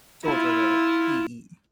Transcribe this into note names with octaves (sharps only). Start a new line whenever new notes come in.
E4 F4